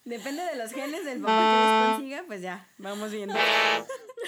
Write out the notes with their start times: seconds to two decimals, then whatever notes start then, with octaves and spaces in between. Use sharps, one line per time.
1.27 A3
3.34 A#2 E3 G#3 A3